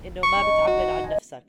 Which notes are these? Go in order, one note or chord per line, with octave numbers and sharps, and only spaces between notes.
C#6
C#4 D#4
F#4
F3 D#5 G#5